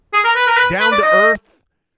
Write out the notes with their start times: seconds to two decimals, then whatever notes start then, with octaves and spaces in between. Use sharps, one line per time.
0.13 G#4
0.24 A#4
0.35 B4
0.47 A#4
0.57 B4
0.81 B4
0.92 D5
1.03 D#5